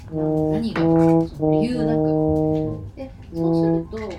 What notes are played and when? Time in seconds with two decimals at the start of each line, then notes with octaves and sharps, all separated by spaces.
0.12 D#3
0.77 E3
1.41 D#3
1.73 D#3
3.35 E3